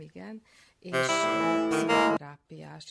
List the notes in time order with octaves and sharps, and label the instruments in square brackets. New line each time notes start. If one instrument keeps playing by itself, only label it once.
[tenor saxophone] C3
[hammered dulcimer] G3 [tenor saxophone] E4
[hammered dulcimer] A2
E3
[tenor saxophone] D#3 [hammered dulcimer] F#4
[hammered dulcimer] A2 G#3 E4 [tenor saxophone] A#3